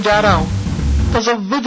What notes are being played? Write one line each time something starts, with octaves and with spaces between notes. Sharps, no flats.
D3
F#1 B1
G2
E2 C#3
C#2 A2
F1 C#2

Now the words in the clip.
جا رہا ہوں۔ فضبد